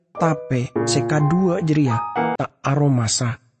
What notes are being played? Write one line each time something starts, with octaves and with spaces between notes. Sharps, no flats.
B4 D#5 D6
A#2 C#3
G#4 G5 C6
G#5 A#5 D#6
E3 A#3 F#5